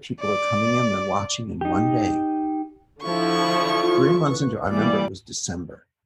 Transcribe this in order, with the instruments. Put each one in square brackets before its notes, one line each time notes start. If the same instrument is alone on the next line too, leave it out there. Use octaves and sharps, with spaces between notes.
[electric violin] D5
[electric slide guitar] D#4 G4
[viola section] D3 F3 E4 [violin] C#6
[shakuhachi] F4
B4
[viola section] E3 G3 D5 [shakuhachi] A#3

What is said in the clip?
People are coming in, they're watching, and one day, three months into I remember it was December.